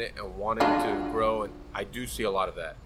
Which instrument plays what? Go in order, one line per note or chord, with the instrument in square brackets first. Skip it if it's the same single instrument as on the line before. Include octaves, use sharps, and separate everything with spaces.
[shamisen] F#3 D4 F4